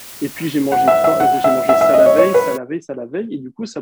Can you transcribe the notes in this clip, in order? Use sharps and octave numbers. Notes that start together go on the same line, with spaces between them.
F#5
E5
E5
F#5
E5
E5
E5
D#5
C#5
C#5
B4